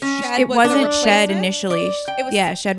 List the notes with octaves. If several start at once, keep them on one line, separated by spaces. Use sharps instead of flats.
C#4
D4
D5
G5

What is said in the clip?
shed it was wasn't the Shed initially. It was- yeah, Shed